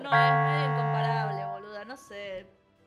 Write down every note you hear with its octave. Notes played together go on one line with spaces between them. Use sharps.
D3 F5 G5 A#5 C#6 G#6 B6